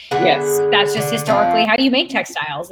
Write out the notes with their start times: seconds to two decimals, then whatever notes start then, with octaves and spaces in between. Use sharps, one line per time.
0.11 D3 B3 G#4 F#5
0.97 D3
1.27 F3 C4 F4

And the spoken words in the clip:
Yes. That's just historically how you make textiles.